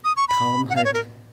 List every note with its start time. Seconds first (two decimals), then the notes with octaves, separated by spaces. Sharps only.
0.04 D#6
0.17 C#6
0.28 B5
0.70 F#5
0.76 F5
0.85 C#5
0.94 A#4